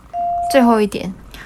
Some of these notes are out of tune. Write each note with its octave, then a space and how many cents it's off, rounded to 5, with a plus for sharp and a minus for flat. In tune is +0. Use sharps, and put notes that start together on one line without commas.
F5 -5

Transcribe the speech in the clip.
最后一点，